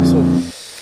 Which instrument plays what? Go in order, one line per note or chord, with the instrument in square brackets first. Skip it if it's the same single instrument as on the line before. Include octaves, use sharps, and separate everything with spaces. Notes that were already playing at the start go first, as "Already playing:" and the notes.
Already playing: [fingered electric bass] F2 D3 F3 C4